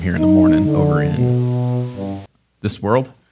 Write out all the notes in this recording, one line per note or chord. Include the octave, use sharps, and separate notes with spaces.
D#4
D3
B2
G2